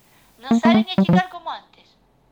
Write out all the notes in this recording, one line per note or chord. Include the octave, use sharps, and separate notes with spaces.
A#3
A#3
A3
G3
F3
F#3